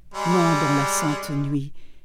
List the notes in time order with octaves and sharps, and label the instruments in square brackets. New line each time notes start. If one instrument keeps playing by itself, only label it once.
[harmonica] G3 G#3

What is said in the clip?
non dans la sainte nuit,